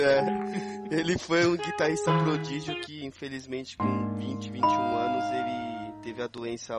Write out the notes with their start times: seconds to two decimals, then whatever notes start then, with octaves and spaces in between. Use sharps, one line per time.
0.16 G#3 G4 F#5 G#5
1.59 G#4
2.07 D#3
2.68 F4
3.80 G#2 A#3 D4 C6
4.63 D#4 F5 B5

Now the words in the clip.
É, ele foi um guitarrista prodígio que, infelizmente, com 20, 21 anos, ele teve a doença